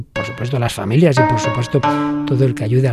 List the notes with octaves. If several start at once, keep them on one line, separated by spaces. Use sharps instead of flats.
C#5
D#4
C#5
D3